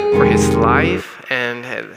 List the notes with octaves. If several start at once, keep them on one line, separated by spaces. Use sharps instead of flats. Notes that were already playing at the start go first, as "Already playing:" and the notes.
Already playing: G#4
F2 C3 D#3 G#3